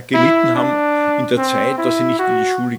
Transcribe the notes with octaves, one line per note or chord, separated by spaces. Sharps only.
E4
D4
C4
E4
F#4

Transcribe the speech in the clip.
gelitten haben in der Zeit, dass sie nicht in die Schule